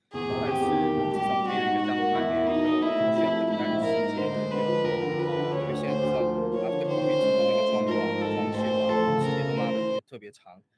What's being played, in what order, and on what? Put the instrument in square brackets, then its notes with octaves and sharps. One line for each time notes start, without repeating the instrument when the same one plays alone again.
[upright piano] E2 [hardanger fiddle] G#4
[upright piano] C3
[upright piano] E2 [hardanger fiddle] G4
[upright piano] D#3
A#3
C2
[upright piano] G3 [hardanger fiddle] G4
[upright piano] B2
[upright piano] G#2 [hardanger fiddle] F#4
[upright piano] D#4
[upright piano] G#2 [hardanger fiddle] F#4
[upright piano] A#3
[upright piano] E2 [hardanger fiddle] E4
[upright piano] A#3
[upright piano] B2 [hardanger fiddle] D#4
[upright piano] F#3
[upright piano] A3 [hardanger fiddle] E4
[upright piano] C3
[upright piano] F3 [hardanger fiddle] E4
[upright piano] A3
[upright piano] G#2 [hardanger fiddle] E4
[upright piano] A#1
[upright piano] A#3 [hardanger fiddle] A#4
[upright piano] G#2
[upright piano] D3 [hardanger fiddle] C5
[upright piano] G#3
[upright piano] D3 [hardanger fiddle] B4
[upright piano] F3
[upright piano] F2 [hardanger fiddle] A#4
[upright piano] D3
[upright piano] F3 [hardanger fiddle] B4
[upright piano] D3
[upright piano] D2 [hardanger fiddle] C#5
[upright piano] D2
[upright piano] D3 [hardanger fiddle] C5
[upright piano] D2
F3
A#3
[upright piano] F3 [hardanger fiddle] C#5
[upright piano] D3
[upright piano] D#3 [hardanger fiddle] C5
[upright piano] C#4
G#3
F4
A3
G#2
[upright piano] F3 [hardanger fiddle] A#4
[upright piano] G#2
[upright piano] A1 [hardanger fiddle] A4
[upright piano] A2
[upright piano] A1 [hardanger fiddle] C5
[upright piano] A2
[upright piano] F2 [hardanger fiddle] A4
[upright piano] C#3
[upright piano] C#3 [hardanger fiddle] A#4
[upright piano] A3
[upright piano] E3 [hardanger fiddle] C5
[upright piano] E3